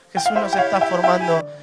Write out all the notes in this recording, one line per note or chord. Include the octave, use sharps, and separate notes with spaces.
G5
F5
E4 G4 C5 E5
G5
C#5 F5
E5 G5
E5 G5
G#5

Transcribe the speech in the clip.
Jesús nos está formando